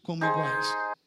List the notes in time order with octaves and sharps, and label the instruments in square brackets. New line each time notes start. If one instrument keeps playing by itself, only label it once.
[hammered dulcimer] D#4 G#4 C5